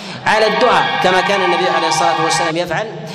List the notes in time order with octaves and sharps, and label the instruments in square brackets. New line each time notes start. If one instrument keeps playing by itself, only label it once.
[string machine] G5 G#5 A#5 C#6 D6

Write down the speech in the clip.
على الدعاء كما كان النبي عليه الصلاة والسلام يفعل